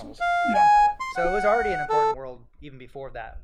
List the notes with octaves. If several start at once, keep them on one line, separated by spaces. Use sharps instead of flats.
F5
G#5
C6
F#5
A4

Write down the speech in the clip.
funneled Yeah. that way. So it was already an important world even before that.